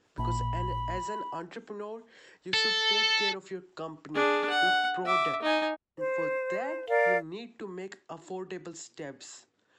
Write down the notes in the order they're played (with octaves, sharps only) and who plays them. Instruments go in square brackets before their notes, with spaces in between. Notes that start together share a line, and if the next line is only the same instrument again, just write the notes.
[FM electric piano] A1 A#2 [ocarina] B5
[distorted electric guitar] A4
[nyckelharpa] D4 G#4
F#5
E5 D6
D#4 G#5
[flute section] C5
A#4 D5 F5